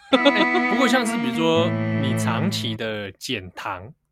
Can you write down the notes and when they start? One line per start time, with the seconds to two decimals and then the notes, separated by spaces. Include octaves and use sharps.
0.11 B3 E4
1.05 A#3
1.54 A2 E3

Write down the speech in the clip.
欸。不过像是比如说你长期的减糖，